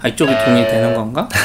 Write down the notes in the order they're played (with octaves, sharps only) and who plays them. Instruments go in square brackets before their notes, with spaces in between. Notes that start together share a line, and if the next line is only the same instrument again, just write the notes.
[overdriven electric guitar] C#5 E5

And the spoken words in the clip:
아, 이쪽이 돈이 되는 건가?